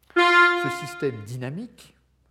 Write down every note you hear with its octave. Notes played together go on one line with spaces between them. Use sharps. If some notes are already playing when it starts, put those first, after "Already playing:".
F4